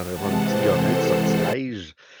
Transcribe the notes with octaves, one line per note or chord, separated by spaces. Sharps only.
C3 E3 G#3 F#5 A5
C5
A4
C5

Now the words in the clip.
en train de prendre une petite gorgée de sortilège.